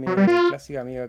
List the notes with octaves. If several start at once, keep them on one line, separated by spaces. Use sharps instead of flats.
F#3
G3
F4